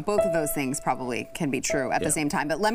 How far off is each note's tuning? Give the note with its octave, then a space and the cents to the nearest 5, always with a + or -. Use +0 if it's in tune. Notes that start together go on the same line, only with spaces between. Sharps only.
E5 +0
E5 -20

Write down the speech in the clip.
both of those things probably can be true at Yeah. the same time. But let